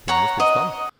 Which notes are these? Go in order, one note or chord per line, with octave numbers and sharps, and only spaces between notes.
C#5 F#5 A#5
D#5